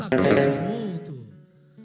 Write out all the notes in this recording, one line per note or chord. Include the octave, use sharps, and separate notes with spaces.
C3
F#2
C#3
G#2
C#3